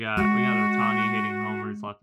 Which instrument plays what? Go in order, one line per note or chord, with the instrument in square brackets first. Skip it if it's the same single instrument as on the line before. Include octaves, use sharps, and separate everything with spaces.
[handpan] G#3 [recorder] F#4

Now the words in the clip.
got we got Ohtani hitting homers left